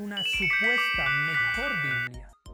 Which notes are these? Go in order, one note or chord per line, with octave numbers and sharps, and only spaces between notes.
F#7
E7
D7
C#7
D6 G6 B6
B6
D6 G6
D6 F#6
D6 F#6 B6
D6 F#6
F#6